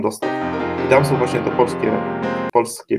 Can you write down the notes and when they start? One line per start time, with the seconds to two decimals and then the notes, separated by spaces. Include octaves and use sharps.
0.22 C3 D#4 G4
0.41 F2
0.53 A#4
0.59 F2 F4 G#4
0.78 C3
0.95 F2 C#4 F4
1.13 D#3 D#4 G4
1.32 D#3 F4 G#4
1.50 F2 G4 A#4
1.61 G4
1.68 C3 F4 G#4
1.81 C#4 F4
1.86 A#3
1.93 G#3 C4
2.05 C3
2.22 G#3 A#3 C4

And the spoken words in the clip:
dostaw. I tam są właśnie te polskie, polskie